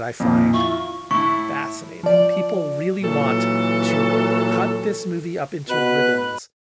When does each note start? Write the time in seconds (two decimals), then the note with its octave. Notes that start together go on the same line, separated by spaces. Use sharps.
0.20 F2 A#2 D#3
0.54 E4 F4 C#6
1.11 A2 E4 C#6
2.03 F3 D5
3.02 A#2 E3 F#3 A4
5.69 B2 B4 F#6